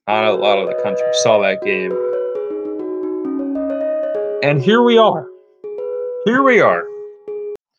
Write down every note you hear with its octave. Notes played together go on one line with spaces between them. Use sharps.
F#4
C#5
B4
C#5
C#5
D#5
B4
B4
D#5
F#4
G#4
B4
C#5
G#4
D#4
D#4
F#4
D#4
C#4
C#5
D#5
C#5
D#5
C#5
G#4
F#4
G#4
B4
G#4
G#4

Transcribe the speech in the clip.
Not a lot of the country saw that game. And here we are. Here we are.